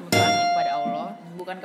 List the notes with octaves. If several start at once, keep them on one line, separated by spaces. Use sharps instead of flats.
F5